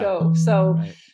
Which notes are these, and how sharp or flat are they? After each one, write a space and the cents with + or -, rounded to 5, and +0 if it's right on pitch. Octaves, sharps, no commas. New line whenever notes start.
E3 -15